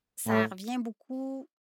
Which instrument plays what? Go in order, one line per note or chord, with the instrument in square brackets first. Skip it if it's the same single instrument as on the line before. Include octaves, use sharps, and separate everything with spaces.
[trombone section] A2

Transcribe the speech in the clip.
ça revient beaucoup.